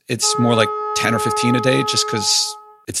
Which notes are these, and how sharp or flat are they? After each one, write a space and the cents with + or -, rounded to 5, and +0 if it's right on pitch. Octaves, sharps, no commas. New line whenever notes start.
G#4 +35